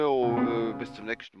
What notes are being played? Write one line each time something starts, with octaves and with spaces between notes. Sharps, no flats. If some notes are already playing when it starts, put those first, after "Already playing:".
C3
A#2
B3
C#3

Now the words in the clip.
jo, äh, bis zum nächsten